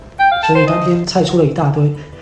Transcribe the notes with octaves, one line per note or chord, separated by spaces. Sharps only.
G5
F5
A5
C5
D#5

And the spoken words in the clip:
所以当天菜出了一大堆。